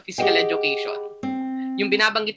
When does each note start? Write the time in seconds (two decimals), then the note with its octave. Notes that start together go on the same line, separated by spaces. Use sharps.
0.18 G4 G#4 C5 D#5 F#5 G5
1.23 C4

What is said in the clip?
physical education yung binabanggit